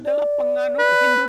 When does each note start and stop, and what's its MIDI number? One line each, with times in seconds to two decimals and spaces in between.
0.05 1.12 74
0.79 1.25 71